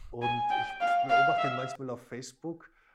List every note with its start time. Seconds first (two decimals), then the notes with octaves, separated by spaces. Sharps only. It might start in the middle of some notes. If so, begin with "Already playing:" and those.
0.22 G#5
0.50 G5
0.81 F5
1.09 F5
1.38 E5